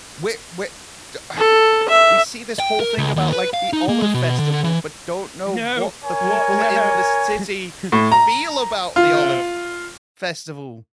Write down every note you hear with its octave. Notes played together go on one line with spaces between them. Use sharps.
A4
E5
G5
A#4
C#2
D#2
B4
F5
D#4
A#3
G#3
B2
D3
E3
A#4 C#5 G#5
A2
A#5
F4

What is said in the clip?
Where, where, d- we see this whole thing about like the olive festival, but don't know No, what the what- people no. in the city feel about the No. olive festival.